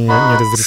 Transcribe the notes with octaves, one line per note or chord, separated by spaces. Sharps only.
B3 D#4 F#4 B4 B5